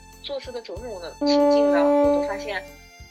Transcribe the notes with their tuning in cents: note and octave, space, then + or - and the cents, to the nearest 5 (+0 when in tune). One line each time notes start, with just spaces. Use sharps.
D4 -30